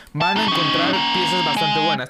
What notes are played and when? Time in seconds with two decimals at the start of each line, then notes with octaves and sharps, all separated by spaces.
0.21 A5
0.36 A3 D#4
0.48 C#4 D#4
0.93 A#3 C#4
1.57 G#3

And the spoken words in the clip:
van a encontrar piezas bastante buenas.